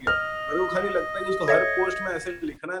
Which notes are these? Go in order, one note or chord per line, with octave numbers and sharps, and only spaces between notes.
D#5 F6
A4 C#5 E5 G#6 A#6 C#7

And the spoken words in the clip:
है। मेरे को खाली लगता है कि उसको हर पोस्ट में ऐसे लिखना